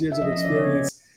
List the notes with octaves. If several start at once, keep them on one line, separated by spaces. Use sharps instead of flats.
E5
F3 D#5
C#4 D#5
D5
C#3 C#5
B3